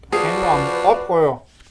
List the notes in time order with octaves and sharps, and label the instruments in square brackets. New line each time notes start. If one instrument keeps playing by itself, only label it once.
[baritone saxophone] F3 [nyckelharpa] F#4 D5 [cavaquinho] G#4 [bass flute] B4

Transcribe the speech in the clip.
handler om oprør